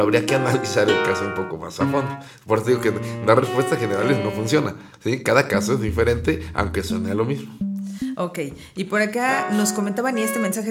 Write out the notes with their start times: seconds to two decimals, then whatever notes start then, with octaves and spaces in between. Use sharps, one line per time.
0.03 D#4
0.28 F4 G4 C5
0.88 F#4 A#4 D#5
1.80 C#3
2.63 A#2
3.45 F#4
3.99 G3
5.54 G#3
5.88 E2
6.58 E2
6.90 A3
7.61 G3
8.01 C4
9.29 F#3 G#3 F#4
10.12 C#5